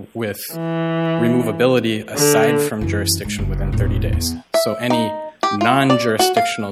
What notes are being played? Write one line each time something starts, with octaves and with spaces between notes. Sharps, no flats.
E3
D3
F#2 E3
G#2
F#1
E1 A2
E2
E5
D#4
G4
F4
D5
F#4
F5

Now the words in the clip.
with removability aside from jurisdiction within 30 days. So any non jurisdictional